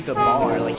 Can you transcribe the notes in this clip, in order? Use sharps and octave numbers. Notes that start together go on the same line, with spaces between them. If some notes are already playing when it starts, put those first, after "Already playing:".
B2 G#4
F#3 D4 F4 A#4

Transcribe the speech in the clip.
at the bar. Like